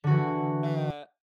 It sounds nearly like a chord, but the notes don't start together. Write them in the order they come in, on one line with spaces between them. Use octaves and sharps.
D3 F#4 E3